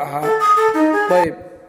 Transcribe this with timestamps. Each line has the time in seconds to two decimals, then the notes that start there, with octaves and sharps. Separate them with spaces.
0.23 A4
0.40 D#6
0.57 A4
0.74 D#4
0.93 G#4
1.09 A5